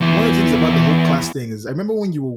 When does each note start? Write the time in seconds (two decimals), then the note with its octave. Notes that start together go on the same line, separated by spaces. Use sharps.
0.01 E2 E3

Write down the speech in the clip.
one of the things about the whole class thing is I remember when you were